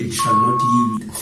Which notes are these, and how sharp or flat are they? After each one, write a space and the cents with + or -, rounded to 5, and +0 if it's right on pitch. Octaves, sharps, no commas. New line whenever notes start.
C#6 -20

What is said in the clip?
it shall not yield